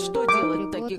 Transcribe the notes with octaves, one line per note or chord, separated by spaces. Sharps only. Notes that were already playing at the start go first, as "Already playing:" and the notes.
Already playing: G4
A#4
D6
D#4